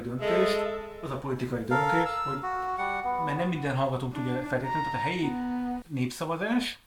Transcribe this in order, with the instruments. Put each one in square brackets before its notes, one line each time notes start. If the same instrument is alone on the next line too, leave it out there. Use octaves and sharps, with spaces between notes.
[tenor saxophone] G#3 [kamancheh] A4 E5 [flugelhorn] D#5
[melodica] A4 A#4 F5
E6
F#4
G3 F#5
B3
[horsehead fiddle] D4
A#5
B3